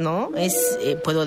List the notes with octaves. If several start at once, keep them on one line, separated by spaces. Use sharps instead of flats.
D#4
D5
F5
F4
B4